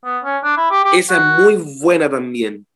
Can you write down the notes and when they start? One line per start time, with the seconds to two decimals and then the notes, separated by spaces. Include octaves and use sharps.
0.05 B3
0.24 C#4
0.44 D4
0.57 E4
0.71 G4
0.84 G4
1.10 F#4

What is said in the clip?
Esa es muy buena también.